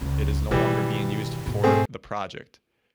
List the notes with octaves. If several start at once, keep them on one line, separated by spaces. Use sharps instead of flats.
C#2
B2 D#3 E3 G3
G#2 B2
A3 C4 G#4